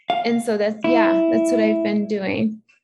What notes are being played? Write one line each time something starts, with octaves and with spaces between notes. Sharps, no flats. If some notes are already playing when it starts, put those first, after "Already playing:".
F5
E4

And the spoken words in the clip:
and so that's yeah, that's what I've been doing.